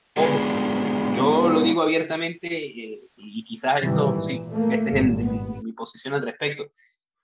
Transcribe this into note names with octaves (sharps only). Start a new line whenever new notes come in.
G#3 B3 D4 F4 G#4
G#2 C3 D#3 E3 G3
A#2
A3 A#3
G#1 G2 A#2
B3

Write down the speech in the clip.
Ojo, yo lo digo abiertamente y quizás esto sí esta es mi, posición al respecto.